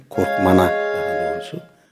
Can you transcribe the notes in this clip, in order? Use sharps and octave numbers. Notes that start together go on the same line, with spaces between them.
G#3 C#5 F5